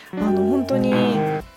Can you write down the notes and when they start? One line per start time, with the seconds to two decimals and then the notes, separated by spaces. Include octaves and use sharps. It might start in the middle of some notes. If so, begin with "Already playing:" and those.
0.13 F#3 D4
0.27 F#2 F#4 G5
0.71 B2 G#3
0.91 C2 G#2 B2
1.13 D#3